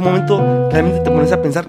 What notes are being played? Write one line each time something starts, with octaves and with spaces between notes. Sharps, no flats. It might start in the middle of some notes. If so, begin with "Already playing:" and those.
D3 F4
C3 B3
E2 B3
B3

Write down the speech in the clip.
momento realmente te pones a pensar,